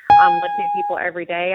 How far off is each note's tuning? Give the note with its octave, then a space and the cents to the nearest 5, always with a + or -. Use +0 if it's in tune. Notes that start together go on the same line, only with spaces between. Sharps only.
G#5 -20